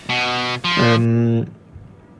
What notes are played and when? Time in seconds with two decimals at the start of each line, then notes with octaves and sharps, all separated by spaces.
0.09 B2
0.64 F3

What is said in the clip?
Ähm,